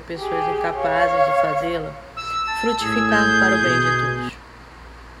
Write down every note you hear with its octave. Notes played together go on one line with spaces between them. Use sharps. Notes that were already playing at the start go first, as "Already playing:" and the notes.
G4 G#4
C#5 F5
E6
A5
A2 G#4
G6
B2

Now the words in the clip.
pessoas incapazes de fazê-la frutificar para o bem de todos.